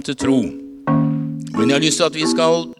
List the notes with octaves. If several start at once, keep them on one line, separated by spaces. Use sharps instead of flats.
C#4 G#4 B4
D#3 A#3 C#4
B3 E4 G#4
B3 E4 G4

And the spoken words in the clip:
til tro. Men jeg har lyst til at vi skal